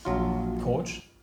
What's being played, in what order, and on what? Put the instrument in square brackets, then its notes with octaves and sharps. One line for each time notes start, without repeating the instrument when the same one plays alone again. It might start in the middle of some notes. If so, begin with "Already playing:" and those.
[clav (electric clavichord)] A#1 F#3 F4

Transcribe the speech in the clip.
Coach